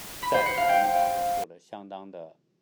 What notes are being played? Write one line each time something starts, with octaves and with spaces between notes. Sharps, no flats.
B5
C5
F#5
F5
G5